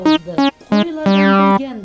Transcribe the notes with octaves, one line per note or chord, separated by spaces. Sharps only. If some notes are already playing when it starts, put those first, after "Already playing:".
D#4
C#4
G#3
G3